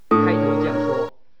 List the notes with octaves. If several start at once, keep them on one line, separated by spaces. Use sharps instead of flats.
A2 D4 A4 A#4 C#5